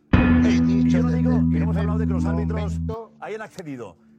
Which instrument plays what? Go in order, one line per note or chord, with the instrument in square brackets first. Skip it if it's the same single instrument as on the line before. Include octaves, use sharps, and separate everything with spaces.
[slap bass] E2 B3